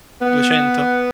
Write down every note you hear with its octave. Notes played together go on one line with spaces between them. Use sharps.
B3